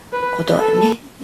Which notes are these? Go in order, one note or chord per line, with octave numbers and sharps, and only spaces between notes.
B4
A4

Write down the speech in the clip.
ことはね